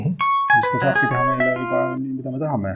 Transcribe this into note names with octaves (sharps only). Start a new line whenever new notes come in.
C#6
G#5
B4
F#3
G#4
C#5
E5
F4